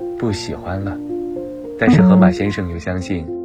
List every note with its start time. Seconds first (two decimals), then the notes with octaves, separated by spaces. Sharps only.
1.87 B3
1.93 D#3
1.99 F#3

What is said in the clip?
不喜欢了。但是河马先生又相信，